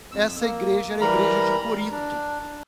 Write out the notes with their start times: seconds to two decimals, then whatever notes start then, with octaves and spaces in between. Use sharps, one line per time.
0.12 F2 E6
0.40 A#3
1.01 E3 G3 A#4 A#5 B5
1.92 D4